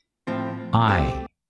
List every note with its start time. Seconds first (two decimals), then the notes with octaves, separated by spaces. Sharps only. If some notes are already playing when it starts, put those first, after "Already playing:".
0.27 A2 F3 C4
0.87 A3 C4 G4